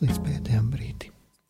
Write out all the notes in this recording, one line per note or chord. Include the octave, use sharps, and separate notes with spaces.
A1 E2 F3 G#3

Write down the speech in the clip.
līdz pēdējiem brīdim.